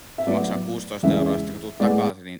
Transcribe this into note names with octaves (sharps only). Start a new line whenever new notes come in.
E5
A2 F#3 B3 D5
E2 C#3 E3 G#3 E5
A2 G#3 B3 D5